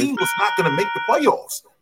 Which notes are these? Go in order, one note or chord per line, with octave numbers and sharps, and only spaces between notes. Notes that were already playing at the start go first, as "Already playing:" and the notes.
A#5 F6 F#6 D7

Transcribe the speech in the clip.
team was not going to make the playoffs.